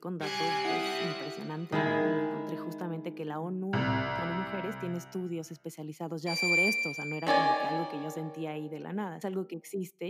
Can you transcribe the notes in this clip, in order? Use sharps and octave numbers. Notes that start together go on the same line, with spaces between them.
G3 C4 G4 G#5 F#6 G#6
E4 E5 F#5 D#6 F#6
D#3 G#3 E4
C2
D7
D#3 C#4 D5 G#5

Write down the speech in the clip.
con datos pues impresionantes, ¿no? Me encontré justamente que la ONU ONU Mujeres tiene estudios especializados ya sobre esto, o sea, no era como que algo que yo sentía ahí de la nada, es algo que existe